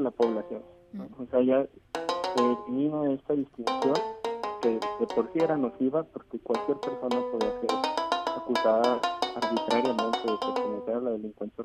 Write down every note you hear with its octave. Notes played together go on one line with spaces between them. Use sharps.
F3
E3
F3
F#3
G#3
C4
A#3
A3
A#3
G#3
F#3
G#3
F#3
G3
G#3
B3
B3
B3
C4
D#4
E4
F4
E4
E4
E4
F4
F#4
E4
D#4
D4
D#4
F4
F#4
F4
C4
B3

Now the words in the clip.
la población. O sea, ya se elimina esta distinción que, por sí era nociva porque cualquier persona puede ser acusada arbitrariamente de pertenecer a la delincuencia